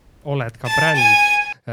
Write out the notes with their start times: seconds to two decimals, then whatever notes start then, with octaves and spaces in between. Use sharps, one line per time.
0.66 A5
0.96 G#5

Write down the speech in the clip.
oled ka bränd,